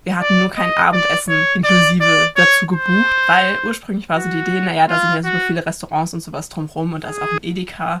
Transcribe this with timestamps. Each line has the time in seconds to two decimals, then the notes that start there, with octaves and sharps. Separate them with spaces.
0.21 D5
0.57 D#5
0.93 D5
1.29 C#5
1.64 D5
2.01 D5
2.37 C#5
2.73 C5
4.17 F#4
4.89 F4
5.24 F#4
7.05 G#4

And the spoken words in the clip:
Wir hatten nur kein Abendessen inklusive dazu gebucht, weil ursprünglich war so die Idee, naja, da sind ja super viele Restaurants und sowas drumherum und da ist auch ein Edeka.